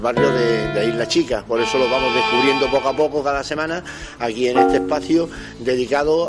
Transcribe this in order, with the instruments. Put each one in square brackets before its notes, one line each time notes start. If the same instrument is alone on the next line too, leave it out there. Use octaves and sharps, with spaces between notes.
[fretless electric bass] D3 A3 A#3 [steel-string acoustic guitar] E4 [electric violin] F4 [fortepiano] B4
[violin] A3 G5
[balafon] C#4 F#4 A#4 F5 G5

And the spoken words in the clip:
barrio de, de, Isla Chica. Por eso lo vamos descubriendo poco a poco cada semana aquí en este espacio dedicado